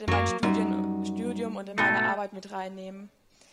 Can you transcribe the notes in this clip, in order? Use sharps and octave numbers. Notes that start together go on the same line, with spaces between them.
F#2 F#3 A#3
F#2 G3 D#4 F#4
G#2 B2 A3 A4